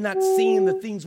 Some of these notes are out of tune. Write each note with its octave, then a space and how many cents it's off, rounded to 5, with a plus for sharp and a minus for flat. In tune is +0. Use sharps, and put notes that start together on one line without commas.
F#4 +45